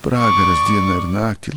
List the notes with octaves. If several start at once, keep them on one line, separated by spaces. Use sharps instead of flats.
D5 C#6